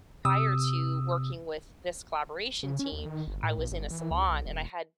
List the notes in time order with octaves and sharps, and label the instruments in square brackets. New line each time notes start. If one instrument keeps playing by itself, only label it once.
[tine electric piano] C3 D#6 E6
[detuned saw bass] C#3
C#4
D#2
D#3
G1
A2
B1
G1
E3
C#2
B1
E1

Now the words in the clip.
prior to working with this collaboration team, I was in a salon and I had